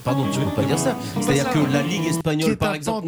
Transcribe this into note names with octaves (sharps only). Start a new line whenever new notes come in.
C#4
G2 D#3 C#4
D#4
D4
C#4
F2 C#3 E3 B3
G2 D3 A#3
G2 D3 C4
A#3
F3
E3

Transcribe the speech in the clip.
Pardon, tu ne- peux pas dire ça. C'est-à-dire que la Ligue qui espagnole, est par un exemple.